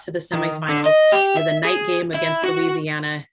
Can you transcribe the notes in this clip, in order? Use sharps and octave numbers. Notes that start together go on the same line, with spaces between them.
D#3
D3
D#5
G4
E5
G#4
E4
F#4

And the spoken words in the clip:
to the semifinals. It was a night game against Louisiana.